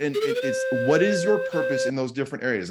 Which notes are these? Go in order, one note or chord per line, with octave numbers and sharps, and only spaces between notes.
G#4
A4
A#4
B4
C5
C5